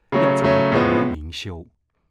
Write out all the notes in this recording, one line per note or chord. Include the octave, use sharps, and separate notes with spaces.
C#3 F#3 A3 C#4
C#3 F#3 A3 C#4
A2 F3 G#3 B3